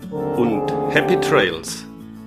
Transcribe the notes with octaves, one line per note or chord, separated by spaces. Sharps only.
D#2 D3 F3 C4 A#4
G#4
G4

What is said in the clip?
und Happy Trails.